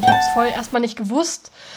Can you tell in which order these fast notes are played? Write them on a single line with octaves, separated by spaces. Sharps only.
F#5 G5 A5